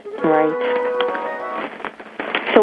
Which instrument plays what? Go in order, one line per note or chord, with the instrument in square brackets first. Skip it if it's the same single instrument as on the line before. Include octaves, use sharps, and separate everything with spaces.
[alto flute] G#4
A4
[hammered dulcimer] C#4 [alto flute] B4
[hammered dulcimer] B3
[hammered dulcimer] B3 [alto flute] B4
[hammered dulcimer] D#4
D#4
F#4
[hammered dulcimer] G#4 [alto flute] C#5
[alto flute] D#5
[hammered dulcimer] F#4 [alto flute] E5